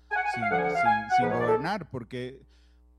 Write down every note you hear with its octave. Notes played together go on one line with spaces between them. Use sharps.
G#5
F#5
G#5
F#5
F5
D2 D3 F3 F#5
G#5
F#5
F5
G#5
F#5
G#2 F3 B4
C#5
D5
A4